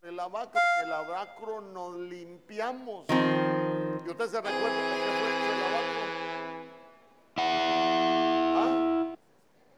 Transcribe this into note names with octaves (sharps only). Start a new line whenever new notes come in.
F5
D#3 F3 C4
E3 C4 G#4
E4 F#5